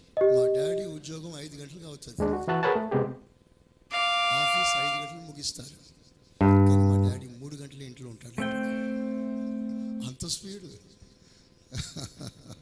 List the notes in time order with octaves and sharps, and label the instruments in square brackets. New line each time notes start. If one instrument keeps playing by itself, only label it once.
[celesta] G4 D#5
[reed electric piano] D#2 G#3 D4
F#4
E3 E4 F#4 A5 F#6
G#4 A#4 B4 C#5 F#5 A5
A3
C3 G#3 B3 G4 G#4
[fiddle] F5 D6
[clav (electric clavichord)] G2
[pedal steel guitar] A3 C4 G5